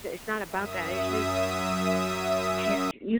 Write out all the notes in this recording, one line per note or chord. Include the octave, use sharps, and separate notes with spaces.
F#2 E5 D#6